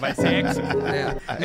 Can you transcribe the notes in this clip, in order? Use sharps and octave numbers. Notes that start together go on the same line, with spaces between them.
G1 F2 C#3 B4
A#4
G#4
G4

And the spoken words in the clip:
vai ser hexa. É.